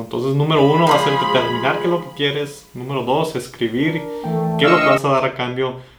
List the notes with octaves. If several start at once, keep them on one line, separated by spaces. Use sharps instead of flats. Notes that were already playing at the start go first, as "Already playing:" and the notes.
G#3 B5
F3 F4 G#4
D4 A#4
E3 A3 G5
D4 D#5 F5 C#6 E6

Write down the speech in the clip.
Entonces, número uno va a ser determinar qué es lo que quieres. Número dos, escribir qué es lo que vas a dar a cambio.